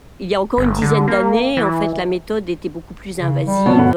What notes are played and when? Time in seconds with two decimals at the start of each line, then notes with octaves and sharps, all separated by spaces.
0.57 G1
0.82 D3
1.08 A#3
1.57 E3
3.19 C#3
3.47 G3
3.66 B2 F3 C#5 A5
3.77 G1 D3 F#5 B5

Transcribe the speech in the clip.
Il y a encore une dizaine d'années, en fait, la méthode était beaucoup plus invasive.